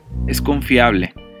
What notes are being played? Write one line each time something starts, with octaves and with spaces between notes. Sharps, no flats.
B1
A1